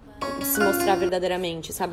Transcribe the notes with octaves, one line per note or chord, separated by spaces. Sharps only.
C#4 C#5 C#6
C#4
F#6
F4 F5 F6
F4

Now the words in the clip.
se mostrar verdadeiramente, sabe?